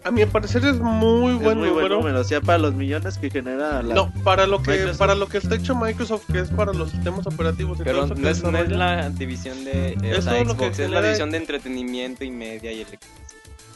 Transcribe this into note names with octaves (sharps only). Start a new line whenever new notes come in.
G2
A1 A2
G2
F2
F2
G2
G2
A1 A2
F2
G2
A1 A2
C2 C3
D2 D3
D#2 D#3
F2 F3
D#2 D#3
F2 F3
D#2 D#3
F2 F3
F3
D#3
F2 F3
D#2 D#3
D#2 D#3
F2 F3
F2 F3
F2 F3
F2 F3
G2 G3
F2 F3
A1 A2
G2